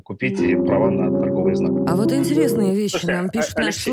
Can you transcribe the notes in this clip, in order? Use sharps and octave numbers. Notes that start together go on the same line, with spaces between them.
G3
F2
C#4
C#3
G3
F2
C#4
C#3
G3
F2
C#4
C#3
E4
F3
A#4
G#3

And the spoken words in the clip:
купить и права на торговый знак. А вот интересные вещи Слушайте, нам пишут Алексей...